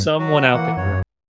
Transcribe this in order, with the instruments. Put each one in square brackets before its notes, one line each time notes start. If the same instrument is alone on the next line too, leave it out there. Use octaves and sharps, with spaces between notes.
[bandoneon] F#3 F#4
[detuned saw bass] E3 [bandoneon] A#3 F#5
[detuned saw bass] F#2 [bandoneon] C#5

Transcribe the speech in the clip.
someone out there